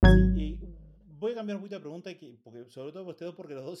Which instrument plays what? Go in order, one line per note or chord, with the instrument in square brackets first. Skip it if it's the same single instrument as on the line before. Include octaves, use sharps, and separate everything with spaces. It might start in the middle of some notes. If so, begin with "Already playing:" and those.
[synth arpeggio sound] G#1 F#3 G#6